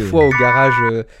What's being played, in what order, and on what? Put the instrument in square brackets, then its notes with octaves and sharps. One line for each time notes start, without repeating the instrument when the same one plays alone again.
[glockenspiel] B6
B5 D6 F#6 A6 C#7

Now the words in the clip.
fois au garage, euh,